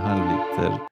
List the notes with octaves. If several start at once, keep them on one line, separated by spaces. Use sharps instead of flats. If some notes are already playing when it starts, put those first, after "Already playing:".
Already playing: D4 F4 A4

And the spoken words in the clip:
halvliter